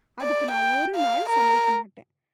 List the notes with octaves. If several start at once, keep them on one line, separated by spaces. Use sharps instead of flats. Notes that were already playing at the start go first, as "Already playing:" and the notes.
D5
G5
F5
A#4